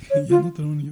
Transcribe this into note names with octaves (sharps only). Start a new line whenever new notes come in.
C#5
F4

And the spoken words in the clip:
ya notaron yo